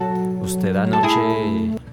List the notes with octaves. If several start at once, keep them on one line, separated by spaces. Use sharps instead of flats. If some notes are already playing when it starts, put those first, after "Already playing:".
Already playing: F#3 F#4 A4
A4
A3 E4 G#4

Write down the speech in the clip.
usted anoche